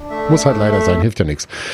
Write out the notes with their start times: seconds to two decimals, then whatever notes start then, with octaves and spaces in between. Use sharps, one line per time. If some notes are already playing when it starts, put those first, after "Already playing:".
Already playing: D4
0.10 A3 E5
0.30 E5
0.38 A3
0.51 E5
0.64 A3
0.72 E5